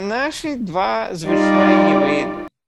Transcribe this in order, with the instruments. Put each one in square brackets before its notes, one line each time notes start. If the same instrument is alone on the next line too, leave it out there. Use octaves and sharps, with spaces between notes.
[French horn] G3 [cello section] D#4 F4 D5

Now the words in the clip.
наші два звичайні види: